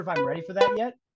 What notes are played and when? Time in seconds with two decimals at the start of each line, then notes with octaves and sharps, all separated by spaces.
0.16 B4
0.61 B4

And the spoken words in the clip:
if I'm ready for that yet.